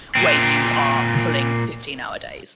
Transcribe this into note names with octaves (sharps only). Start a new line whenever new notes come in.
A#2 C4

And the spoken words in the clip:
where you are pulling 15 hour days.